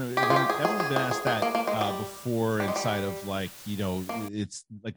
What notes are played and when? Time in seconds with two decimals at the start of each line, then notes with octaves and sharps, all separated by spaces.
0.17 G4
0.23 G#4
0.30 F4
0.36 G4
0.50 G#4
0.65 G#4
0.80 G#4
0.96 G#4
1.11 G#4
1.27 G#4
1.42 A#3
1.55 A#3
1.67 G#3
1.81 G3
2.60 G3
2.68 G#3
2.76 G3
4.09 A#3